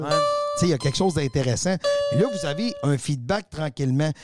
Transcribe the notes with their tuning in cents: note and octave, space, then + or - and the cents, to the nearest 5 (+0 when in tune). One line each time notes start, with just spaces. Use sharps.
D5 -10
C6 -30
D5 -45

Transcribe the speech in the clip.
Ouais. Tu sais, il y a quelque chose d'intéressant. Mais là, vous avez un feedback tranquillement.